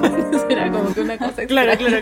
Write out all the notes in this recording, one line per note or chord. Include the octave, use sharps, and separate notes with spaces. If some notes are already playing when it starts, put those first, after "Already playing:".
Already playing: D3 G3 A#3
C5 D#5
A#4 D5
D#4
D3 F#3 A#3 F#4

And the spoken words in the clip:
Mañas. Era como que una cosa Claro, extraña.